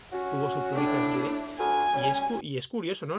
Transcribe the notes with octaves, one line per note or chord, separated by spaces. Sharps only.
C#4 F#4
A2 D4
D2 G#5
G3 C#4